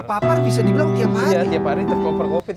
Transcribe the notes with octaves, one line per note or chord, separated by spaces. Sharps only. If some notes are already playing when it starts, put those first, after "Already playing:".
B2 E5
G3
G3
E2
G3 A5